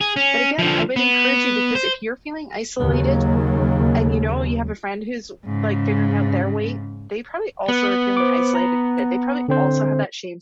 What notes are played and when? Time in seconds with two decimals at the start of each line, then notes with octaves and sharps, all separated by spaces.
0.01 G#4
0.16 C#4
0.59 D3 F3
0.96 B3
1.75 C5
2.80 D#2 C#3 F#3
5.45 G#2 C#3
7.69 B3
8.17 C5 D6
8.55 A#5
9.48 D3 C4 C5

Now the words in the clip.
But again, I would encourage you because if you're feeling isolated and you know you have a friend who's like figuring out their weight, they probably also are feeling isolated. They probably also have that shame.